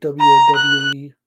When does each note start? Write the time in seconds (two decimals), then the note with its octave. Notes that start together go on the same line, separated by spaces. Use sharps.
0.20 A#5
0.56 F#6